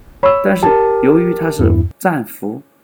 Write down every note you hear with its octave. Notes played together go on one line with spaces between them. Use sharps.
C#5 B5 E6
G4 A#4 A5
E2 G2 E4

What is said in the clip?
但是由于他是战俘，